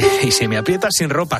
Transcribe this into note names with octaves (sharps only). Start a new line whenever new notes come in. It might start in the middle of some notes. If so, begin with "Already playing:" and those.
G4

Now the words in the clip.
y si me aprietas sin ropa.